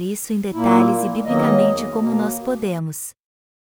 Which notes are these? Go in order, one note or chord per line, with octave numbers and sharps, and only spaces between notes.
A#2 A#3 E4
E2 D#3 F#3 A#3 D#5
B2 A#3